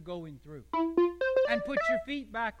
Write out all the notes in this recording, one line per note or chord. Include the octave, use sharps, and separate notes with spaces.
E4
F4
C5
C5
D5
D5
E5